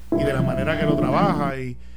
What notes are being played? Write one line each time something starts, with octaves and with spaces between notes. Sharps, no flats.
C2 E4
C3 F3
G2
D3 F3
E4
D2 F4
D3 F3